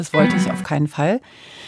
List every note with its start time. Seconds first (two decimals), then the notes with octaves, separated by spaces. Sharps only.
0.14 B4
0.19 G3
0.24 B3
0.29 F#3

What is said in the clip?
Das wollte ich auf keinen Fall.